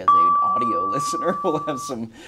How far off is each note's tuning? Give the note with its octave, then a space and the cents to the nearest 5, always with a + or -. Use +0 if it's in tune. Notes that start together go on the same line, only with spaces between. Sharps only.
D6 -25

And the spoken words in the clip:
as an audio listener, we'll have some